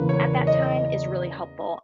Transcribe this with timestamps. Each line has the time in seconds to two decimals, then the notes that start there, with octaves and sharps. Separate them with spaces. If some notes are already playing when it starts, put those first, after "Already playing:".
Already playing: E2 C#3 E3 A#3 B4
0.09 C#5
0.47 D#5